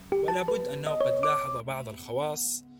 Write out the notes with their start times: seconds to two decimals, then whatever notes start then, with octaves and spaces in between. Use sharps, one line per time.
0.12 G4
0.28 A5
0.48 B4
0.87 D#5
1.01 C#5
1.23 D6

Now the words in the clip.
ولا بد أنه قد لاحظ بعض الخواص